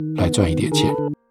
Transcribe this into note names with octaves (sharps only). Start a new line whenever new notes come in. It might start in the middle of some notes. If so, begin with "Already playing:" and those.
Already playing: D#3
B3
D#3
D3 G#4 A#4
A4 B4
D3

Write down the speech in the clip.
来赚一点钱。